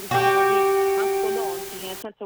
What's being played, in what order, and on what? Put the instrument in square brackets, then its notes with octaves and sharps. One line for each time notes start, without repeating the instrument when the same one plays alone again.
[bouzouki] F#4 G4 [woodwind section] G5